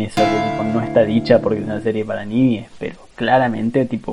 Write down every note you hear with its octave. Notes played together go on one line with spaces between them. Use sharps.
D2 E4 F5